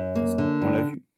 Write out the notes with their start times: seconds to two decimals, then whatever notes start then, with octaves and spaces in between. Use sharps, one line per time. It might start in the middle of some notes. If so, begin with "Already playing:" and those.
Already playing: F#2
0.15 A#3
0.38 D3
0.62 G2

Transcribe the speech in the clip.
On l'a vu,